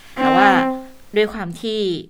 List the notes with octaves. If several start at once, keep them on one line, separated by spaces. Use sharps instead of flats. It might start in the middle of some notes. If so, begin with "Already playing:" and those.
C4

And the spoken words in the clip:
แต่ว่าด้วยความที่